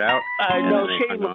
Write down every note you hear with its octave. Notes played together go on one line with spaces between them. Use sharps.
A#5
B5
F#3 A#3 C#4 C6
C#6